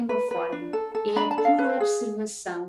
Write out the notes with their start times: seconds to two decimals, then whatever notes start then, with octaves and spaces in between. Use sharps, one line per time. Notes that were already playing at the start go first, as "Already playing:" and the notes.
0.09 B4
0.31 B4
0.52 D4
0.73 A4
0.95 A4
1.16 D4 B5
1.31 A5
1.38 A4
1.45 F5
1.59 B4
1.80 G#4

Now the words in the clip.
uma forma, é pura observação,